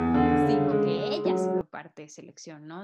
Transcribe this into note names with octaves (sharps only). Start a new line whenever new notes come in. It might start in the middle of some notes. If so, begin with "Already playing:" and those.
Already playing: E2
D3
C#3
G#3
G#3
F#3